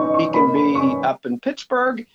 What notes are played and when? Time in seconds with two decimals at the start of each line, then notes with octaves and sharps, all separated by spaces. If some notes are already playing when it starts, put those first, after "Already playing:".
Already playing: B3 D#4 C#6
0.14 C#6
0.34 A#3 B5
0.56 B5
0.75 C#4 C#6